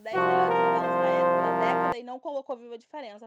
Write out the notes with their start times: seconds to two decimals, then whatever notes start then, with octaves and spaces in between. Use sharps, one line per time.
0.13 C2 C3 F3 F#4
0.46 A#4
0.79 C5
1.43 A#4